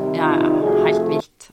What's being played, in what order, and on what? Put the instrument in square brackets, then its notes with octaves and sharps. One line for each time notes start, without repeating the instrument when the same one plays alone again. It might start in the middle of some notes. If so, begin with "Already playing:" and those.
Already playing: [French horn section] C3 D#3 G3
D#4 F4
C3 F3 A3 F#4 G#4